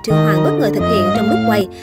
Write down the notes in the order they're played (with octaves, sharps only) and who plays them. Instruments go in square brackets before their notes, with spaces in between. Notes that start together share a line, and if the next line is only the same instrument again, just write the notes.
[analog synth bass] D#3 [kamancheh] D#5
[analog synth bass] D3
[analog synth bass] F2 [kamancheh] D#5
[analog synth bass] G2
[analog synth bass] A2 [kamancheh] F5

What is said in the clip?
Trương Hoàng bất ngờ thực hiện trong lúc quay,